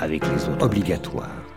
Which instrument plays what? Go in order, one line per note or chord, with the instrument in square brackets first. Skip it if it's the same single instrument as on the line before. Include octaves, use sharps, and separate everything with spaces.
[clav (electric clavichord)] C#2 E3 F3 G#4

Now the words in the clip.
avec les autres, obligatoire,